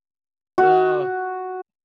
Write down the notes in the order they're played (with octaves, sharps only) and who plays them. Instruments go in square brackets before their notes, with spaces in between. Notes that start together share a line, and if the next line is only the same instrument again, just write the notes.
[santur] F#4